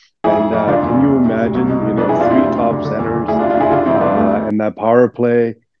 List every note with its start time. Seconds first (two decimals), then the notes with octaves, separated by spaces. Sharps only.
0.24 F2 E4 G#4
0.39 F2
0.54 F2
0.68 D3 D4 F4
0.82 E2
0.97 E2
1.11 C3
1.26 C3
1.40 D2
1.55 C2
1.69 B2
1.83 B2
1.98 F2 B3 D4
2.09 E4 G#4
2.13 C3
2.20 D4 F4
2.27 C3 C4 E4
2.41 D2
2.56 D2
2.70 D3
2.85 D3
2.99 E2
3.14 D3
3.28 D2 E4 G#4
3.39 D4 F4
3.43 C3
3.50 D4 F4
3.57 C3 E4 G#4
3.71 D3 D4 F4
3.86 F2 C4 E4
4.01 D3 B3 D4
4.15 D2 A3